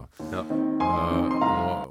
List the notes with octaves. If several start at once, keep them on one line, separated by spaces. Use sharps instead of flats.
D#2
D#3 C4
F2 G#5 C6
D#3 C4
C6
C2 F5 A#5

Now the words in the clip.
da. Ja. Uh, og,